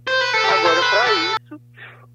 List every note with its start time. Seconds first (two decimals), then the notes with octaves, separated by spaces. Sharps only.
0.08 C5
0.21 B4
0.34 A4
0.45 G4
0.50 A4
0.66 C5
0.82 B4
1.03 G4
1.07 A4